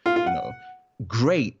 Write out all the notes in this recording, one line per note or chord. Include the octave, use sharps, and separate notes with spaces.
F4
F4
F#5